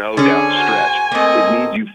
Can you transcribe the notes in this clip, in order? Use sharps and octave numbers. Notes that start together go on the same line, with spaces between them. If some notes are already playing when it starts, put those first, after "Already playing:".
D3 C#4 G#4 G#5
F#4 C5
A3 A#3 C4 D#5